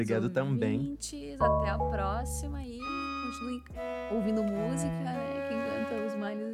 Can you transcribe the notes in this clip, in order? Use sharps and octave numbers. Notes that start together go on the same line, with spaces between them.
D2 D#5 B5 C#6
B4 G#5
C#4 D#6
B3 E5
E3
C#4 C#5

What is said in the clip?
Obrigado também. ouvintes. Até a próxima e continue ouvindo música, né? Quem canta os males